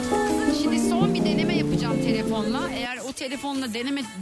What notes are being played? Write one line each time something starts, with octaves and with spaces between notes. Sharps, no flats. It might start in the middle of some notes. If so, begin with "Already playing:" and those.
Already playing: B3
G#4
D#4
D4
A#3
G4
F3
G#3
C#3
D3
F3
C4
A3
A3
C4
C4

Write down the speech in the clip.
Şimdi son bir deneme yapacağım telefonla. Eğer o telefonla deneme